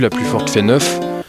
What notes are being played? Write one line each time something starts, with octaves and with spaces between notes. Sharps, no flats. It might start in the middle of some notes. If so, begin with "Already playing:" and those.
B3
D3
C#4
G4
F3
D4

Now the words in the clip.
La plus forte fait 9.